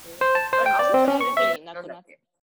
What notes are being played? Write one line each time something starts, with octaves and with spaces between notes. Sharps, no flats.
C5
A5
C5
G5
D5
C4
C#4
C#6
E5